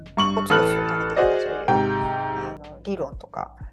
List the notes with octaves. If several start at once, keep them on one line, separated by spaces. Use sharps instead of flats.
G2 C#6 F#7
A1 A4 B4 F6 F#6 F#7
F#4 G#4 C5 D5 D#5
G#2 C3 G5